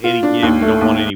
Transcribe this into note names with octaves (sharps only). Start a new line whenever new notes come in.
F4
D4
D#2
A3
D#2